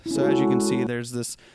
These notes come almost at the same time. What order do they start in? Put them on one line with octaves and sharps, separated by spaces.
E4 C#4 A4 F#4 G#3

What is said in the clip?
So as you can see, there's this